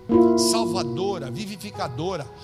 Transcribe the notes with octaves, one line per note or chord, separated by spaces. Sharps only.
A#3 E4 F4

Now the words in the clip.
salvadora, vivificadora,